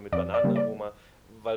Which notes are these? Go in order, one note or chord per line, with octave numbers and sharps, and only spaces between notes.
F2 D5
D5
C#3 G3 A#3
D5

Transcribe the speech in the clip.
mit Bananenaroma, weil